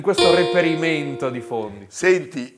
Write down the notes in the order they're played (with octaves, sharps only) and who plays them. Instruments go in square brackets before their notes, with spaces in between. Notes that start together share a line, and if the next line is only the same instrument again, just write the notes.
[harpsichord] F4 A#4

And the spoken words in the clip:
questo reperimento di fondi. Senti,